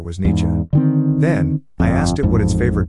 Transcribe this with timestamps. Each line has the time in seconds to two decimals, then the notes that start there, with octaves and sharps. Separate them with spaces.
0.25 E2 G#2
0.73 D3 D#3 C4
1.80 G1 F2
2.23 A1 F2 G#2